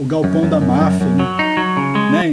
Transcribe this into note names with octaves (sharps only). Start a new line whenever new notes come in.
F#2
F#2
F#2
F#2
F#2
F#3
D#4
F#3
C#3
G#3